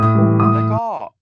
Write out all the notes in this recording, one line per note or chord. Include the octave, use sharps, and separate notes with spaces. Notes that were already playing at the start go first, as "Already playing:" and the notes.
Already playing: A2 D#6
E3 G3
A2 D#6